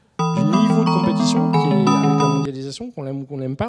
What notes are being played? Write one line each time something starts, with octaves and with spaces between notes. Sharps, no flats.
E3 B5 D#6
G#3
B3 B5 D#6
E3
E3 A#5 C#6
G#3
B3
E3
D#3 G#5 B5
G#3
C#4 B5 D#6
D#3
D#3 B5 D#6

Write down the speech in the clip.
du niveau de compétition qui est avec la mondialisation, qu'on l'aime ou qu'on n'aime pas